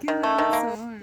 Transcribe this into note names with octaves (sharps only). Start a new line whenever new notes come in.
D#3
A3
D#3
A#3